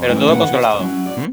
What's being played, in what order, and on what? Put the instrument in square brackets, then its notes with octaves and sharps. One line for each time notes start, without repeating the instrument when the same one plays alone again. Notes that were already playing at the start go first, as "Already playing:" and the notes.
[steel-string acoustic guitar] E3 A3 C#4 E4 G5
G5
F#5
F#3 C#4 E4
D5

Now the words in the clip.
Pero no todo controlado. visto. ¿Mm?